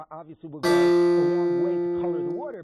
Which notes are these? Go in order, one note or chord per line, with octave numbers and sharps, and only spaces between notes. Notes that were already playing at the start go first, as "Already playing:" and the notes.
F3 E5 D6